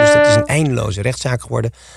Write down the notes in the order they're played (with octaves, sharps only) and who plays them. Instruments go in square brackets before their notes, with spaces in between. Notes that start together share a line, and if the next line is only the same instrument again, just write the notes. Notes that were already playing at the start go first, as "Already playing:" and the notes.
Already playing: [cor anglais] D4